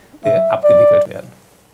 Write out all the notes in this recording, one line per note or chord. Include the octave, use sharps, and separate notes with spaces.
E5
D5